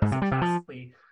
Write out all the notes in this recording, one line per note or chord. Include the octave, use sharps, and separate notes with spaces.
G#2
C3
G3
C3
F3